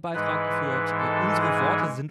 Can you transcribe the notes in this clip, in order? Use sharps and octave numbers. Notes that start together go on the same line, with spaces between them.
G#2 E3 G#3 B4
A4
G#4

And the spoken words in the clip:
Beitrag geführt. Äh, unsere Worte sind